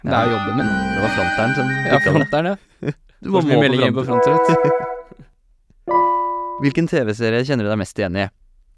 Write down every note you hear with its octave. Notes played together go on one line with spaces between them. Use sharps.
D4 G5 D#6
C2 A2 G5 F#6
D4 D#4 D#5
G#3
A#6
E4 B4 F#5
F4 D5 B5